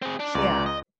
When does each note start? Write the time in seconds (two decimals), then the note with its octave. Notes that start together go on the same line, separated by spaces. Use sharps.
0.02 C4 G#4
0.20 D4
0.35 C#2 D5 A#5
0.66 D#5